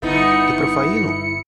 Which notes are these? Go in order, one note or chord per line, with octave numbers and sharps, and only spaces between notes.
G1 A3 B3 D#4 E4 C#7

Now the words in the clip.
«Ты про Фаину?